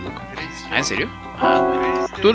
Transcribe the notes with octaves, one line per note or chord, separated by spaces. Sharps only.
C6 D6
C4 C#4 E4 F#4